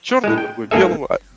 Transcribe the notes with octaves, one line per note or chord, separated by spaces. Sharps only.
A2 G#3
G5
G#2 A#3 G#4 A4 E5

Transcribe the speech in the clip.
черный, другой белому, а,